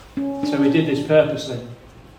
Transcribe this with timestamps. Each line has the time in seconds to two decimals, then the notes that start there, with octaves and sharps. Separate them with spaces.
0.17 C#4
0.43 D4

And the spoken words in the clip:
So he did this purposely.